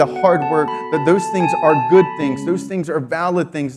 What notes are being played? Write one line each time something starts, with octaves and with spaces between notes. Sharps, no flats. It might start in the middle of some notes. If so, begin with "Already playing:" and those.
Already playing: B3 F#4 A4
F#5
A5
B5
A5
A5
G#5
A5
A5
B5
C#3 G#3 C#4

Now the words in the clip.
the hard work, that those things are good things. Those things are valid things.